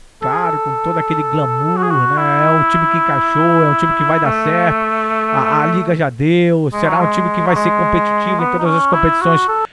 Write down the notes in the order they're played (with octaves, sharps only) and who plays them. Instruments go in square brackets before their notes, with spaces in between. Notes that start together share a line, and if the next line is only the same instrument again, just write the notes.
[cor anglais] A4
G#4
A4
F#4
G#4
F#4
E4
A3
G#3
F#3
G#3
F#3
G#3
B3
D#4
C#4
E4
F#4
A4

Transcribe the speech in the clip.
claro, com todo aquele glamour, né? É um time que encaixou, é um time que vai dar certo. A, a liga já deu, será um time que vai ser competitivo em todas as competições